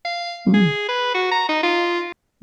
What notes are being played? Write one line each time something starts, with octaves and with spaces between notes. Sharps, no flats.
F5
G#4
B4
F#4
A#5
D#4
F4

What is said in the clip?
Mm.